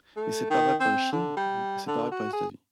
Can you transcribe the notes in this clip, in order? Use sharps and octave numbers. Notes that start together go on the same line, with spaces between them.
A3
D#3
C4
D3
G3
D3
F#4
G#4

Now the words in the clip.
mais c'est pas vrai pour la Chine, mhm. et c'est pas vrai pour les États-Unis.